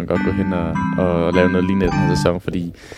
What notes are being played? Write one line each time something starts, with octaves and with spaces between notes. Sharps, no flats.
G3 B3 D4 A5
E3 G3 C4 B5
G3 C4 B5
G5
D3 G3 D4 A5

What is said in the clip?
han godt gå hen og, og lave noget lignende den her sæson, fordi